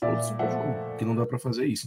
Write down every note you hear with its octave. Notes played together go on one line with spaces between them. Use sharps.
A#2 D5 E5
F3 A3 E5 F#5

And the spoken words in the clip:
todo santo jogo. Que não dá para fazer isso.